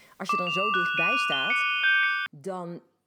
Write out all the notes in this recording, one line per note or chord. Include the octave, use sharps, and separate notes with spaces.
D6
F7
F#6
D#7
F7
G7
C#7
G6
C#7